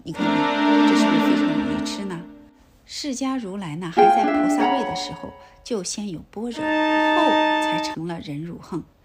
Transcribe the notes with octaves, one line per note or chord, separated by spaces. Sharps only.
A3 C4 D4 A4 A#4
F4 G#4 G5
D4 E5
C#5 F#5 A#5 B5
D#4 A5